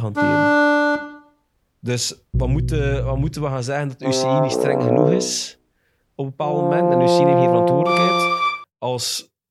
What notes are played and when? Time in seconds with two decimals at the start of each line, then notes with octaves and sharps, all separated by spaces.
0.16 D4
2.34 A#1 B2
4.03 C3
4.47 B1
6.41 F3
7.87 D6